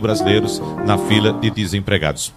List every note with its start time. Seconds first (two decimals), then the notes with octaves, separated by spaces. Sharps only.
0.09 D#3 E4
0.20 F#4
0.26 D#3 F4
0.43 G3
0.61 D#2
0.78 G3 F4
0.94 G3
1.11 A#1
1.28 A#1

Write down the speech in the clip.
brasileiros na fila de desempregados.